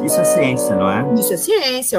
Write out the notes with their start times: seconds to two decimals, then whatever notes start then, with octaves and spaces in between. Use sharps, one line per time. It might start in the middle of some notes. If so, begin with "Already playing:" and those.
Already playing: D3 F#3 B3
0.10 D#5
0.56 D5
1.01 B4